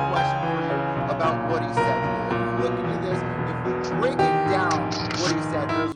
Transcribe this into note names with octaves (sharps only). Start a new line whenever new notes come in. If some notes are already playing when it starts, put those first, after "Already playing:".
Already playing: C#2 C#3 E3 G#5
C#2 G5
E3
C#3
B1
A#2
A#2
B1 A#4
B1
A#2
B2
E2
E1
E1
B2
E2
D#3 G4
G#2
A#1
A#1
D#3
G#2
E4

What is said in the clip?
question for you about what he said here. If we look into this, if we break it down, what he said, there's